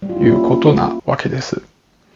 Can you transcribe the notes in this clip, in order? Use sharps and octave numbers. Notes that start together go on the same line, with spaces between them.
G3
F4
E4
C#4
A#3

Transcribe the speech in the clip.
いうことなわけです。